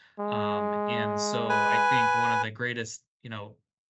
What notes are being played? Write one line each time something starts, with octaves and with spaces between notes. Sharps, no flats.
G#3
B4 G#5